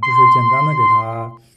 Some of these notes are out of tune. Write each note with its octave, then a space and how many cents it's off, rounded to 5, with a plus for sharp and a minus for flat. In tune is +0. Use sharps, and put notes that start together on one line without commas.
C6 -10